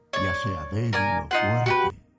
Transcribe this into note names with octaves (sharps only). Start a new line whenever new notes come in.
C#5 D5
A#4 D5 G#5
D#4 F4 F#5
F#4 G4 B4